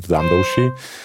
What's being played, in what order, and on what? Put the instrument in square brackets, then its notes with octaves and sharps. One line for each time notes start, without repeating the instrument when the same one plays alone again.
[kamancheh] C5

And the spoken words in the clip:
to dám do uší.